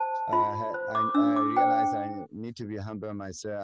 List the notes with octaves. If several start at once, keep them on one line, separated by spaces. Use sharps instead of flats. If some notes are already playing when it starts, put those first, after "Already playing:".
Already playing: C5 A5
F4 B5
C5
D6
D4 E6
D6
C5 G5